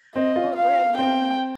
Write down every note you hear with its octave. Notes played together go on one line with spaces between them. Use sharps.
C4 D#5
F4
F5
C4 G5